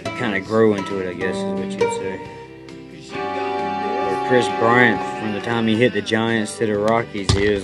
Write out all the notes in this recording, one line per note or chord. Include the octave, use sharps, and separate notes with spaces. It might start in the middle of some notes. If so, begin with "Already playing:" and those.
E4
E4
G3
A#4
C#4 F#4 G4 D5